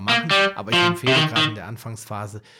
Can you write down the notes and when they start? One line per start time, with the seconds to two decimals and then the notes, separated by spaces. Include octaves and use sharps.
0.09 A#3
0.31 G3
0.73 F3
1.07 C3
1.16 D#3
1.37 D#3